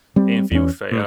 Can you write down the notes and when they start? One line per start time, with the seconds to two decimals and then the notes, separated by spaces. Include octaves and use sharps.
0.16 G3 C4
0.51 E2 C#4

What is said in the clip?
Én fiús fejjel hm.